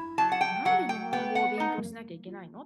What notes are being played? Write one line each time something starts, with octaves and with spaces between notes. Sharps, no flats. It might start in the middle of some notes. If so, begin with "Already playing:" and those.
Already playing: E4
F#3 A5
F#5
G5
F#3 F#5
G5
B3 G5
F#5
D#4